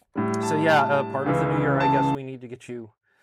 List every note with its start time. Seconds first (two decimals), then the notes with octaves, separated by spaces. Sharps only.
0.15 A2 G3
0.43 A5
0.70 A5
1.26 C#2 C#3 E3
1.80 A5